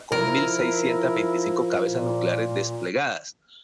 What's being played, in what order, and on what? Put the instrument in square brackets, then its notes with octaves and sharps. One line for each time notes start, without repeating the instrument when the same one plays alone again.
[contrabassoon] F3 [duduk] E4 [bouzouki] A#4
[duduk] A#2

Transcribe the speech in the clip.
con 1.625 cabezas nucleares desplegadas,